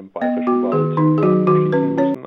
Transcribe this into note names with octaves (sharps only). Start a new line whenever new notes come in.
B3 D#5
B3 F#4
D#3 G#4
D#3 D#4
G#4
F#3 F#4
D#3 F#4
C#4 B4
C#4 C#5